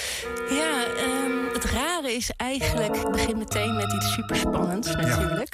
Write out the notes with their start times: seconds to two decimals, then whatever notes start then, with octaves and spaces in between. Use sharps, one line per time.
0.23 F#3 B3 A#4
2.61 D#3 A#4 D#5 E5 A#5
2.89 A3 C#4 A4 B4 F5
3.51 G#2 F5 D#6 E6 A#6
4.30 F3 G#3 B3 D#4 E4 A4
4.86 D#3 E4 E5 F#6 A6